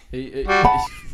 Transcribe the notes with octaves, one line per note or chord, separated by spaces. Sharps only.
G3 F#4
F#5 A5 B5